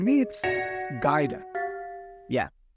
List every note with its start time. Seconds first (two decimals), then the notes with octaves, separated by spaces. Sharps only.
0.06 G#4 D#5
0.44 F#4 D5 G#6 A#6 C#7 E7 F7
1.55 G4 F5 A6 B6